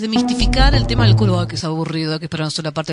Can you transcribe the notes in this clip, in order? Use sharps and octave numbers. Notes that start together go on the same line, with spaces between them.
B3
F1
G1
A#2
A2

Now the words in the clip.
demistificar el tema del coro, ah, que es aburrido, que es para una sola parte